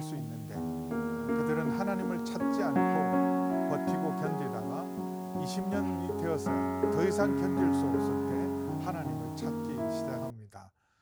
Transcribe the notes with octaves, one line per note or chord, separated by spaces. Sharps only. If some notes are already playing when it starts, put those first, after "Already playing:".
Already playing: D#3
D#3
E2
A#3
A#3
A#3
A#3
C#4
F#3
C#4
E4
F#3
G#4
C#4
F#3
F#3
F#2
G#3
F#2
G#3
C#3
F#2
G#3
F#2
D#3
D#3
A#3
E4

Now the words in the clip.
수 있는데 아, 그들은 하나님을 찾지 않고 버티고 견디다가 20년이 되었어야 더 이상 견딜 수 없을 때 하나님을 찾기 시작합니다.